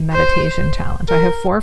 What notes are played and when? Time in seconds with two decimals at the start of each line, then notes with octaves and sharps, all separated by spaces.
0.12 C5
1.09 A#4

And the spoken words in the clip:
meditation challenge. I have four